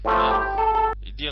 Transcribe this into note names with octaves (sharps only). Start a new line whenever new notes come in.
A2 F3 A3
G4
A4
A4